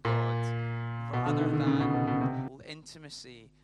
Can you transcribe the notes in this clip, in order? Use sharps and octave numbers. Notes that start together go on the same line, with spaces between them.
A#2
B2
D3
D#3
D3
C#3
B2
B2
B2
C#3
C3